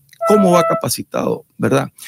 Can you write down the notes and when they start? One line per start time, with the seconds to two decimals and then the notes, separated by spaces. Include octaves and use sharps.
0.21 E5
0.51 E5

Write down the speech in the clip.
cómo va capacitado, ¿verdad?